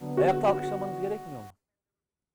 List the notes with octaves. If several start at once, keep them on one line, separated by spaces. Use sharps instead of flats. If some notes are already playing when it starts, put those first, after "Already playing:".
Already playing: D3 F#3 B3 D4
F#4
F#4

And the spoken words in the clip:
ayakta alkışlamanız gerekmiyor mu?